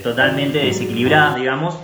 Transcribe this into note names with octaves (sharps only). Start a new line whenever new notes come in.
G#1 D5
G#2 F#3
G#1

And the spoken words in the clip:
totalmente desequilibradas, digamos,